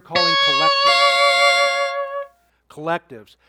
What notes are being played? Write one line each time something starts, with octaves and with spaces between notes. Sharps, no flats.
C#5
F5